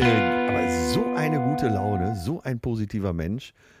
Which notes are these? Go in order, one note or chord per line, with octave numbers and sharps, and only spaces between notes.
B3 F4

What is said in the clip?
äh, aber so eine gute Laune, so ein positiver Mensch.